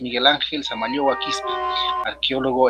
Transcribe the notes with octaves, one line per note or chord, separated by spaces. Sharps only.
A#5
G4 D#5
F#4 D#5 C6